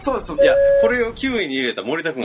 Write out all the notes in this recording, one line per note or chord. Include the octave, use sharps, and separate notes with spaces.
C#5
C5
C#5